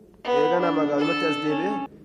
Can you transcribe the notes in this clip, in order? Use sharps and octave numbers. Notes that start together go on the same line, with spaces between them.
B3
D4
A4 A5
C#4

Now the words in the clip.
إيغانا مقال مت أس ديبئه